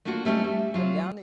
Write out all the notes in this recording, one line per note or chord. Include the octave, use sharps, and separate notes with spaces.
A3 A#3 D4 F4 F#4
G3 A3 C4 C#4 D#4
G3
F#3 F4